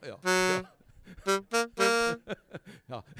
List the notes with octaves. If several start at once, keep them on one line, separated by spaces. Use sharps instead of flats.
F#3
G3
A#3
G3 A#3